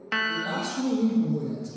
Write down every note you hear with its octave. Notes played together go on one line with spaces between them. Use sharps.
A3 F#6